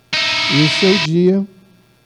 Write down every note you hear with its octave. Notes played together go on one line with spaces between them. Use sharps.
D#4 E4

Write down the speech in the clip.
e o seu dia